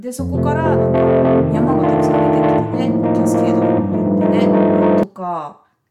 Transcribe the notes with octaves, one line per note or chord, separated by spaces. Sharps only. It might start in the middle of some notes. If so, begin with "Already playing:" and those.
F2
C3 F3 A3
F2
C3 F3 A3
F2
C3 F3 A3
F2
C3 F3 A3
D#3
A3 D4 F4
D#3
A3 D4 F4
D#3
A3 D4 F4
D#3
A3 D4 F4
A2
F3 A#3 D#4
A2
F3 A#3 D#4
A2
F3 A#3 D#4
A2
F3 A#3 D#4
G2
F3 A3 D#4
G2
F3 A3 D#4
G2
F3 A3 D#4
G2
F3 A3 D#4